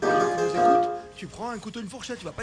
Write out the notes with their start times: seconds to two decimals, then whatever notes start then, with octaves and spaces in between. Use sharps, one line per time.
0.02 A#1 A#2 F3 D#4 G4
0.20 F4 G#4
0.38 G#4 C5
0.55 A#1 A#2 F3